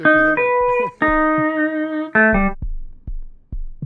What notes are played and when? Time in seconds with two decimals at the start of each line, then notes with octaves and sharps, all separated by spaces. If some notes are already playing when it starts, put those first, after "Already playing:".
0.05 D#4
0.37 B4
1.02 D#4
2.15 A3
2.34 G3